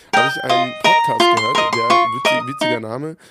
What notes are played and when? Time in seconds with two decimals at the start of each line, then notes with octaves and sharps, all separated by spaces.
0.13 A#4 D#5 G5
0.49 F4 D#5
0.84 A#4 D#5 A#5
1.20 F4 C6
1.37 C6
1.55 A#4 D#5 C6
1.73 C6
1.90 F4 C#6
2.25 A#4 D#5 D#6
2.61 D#4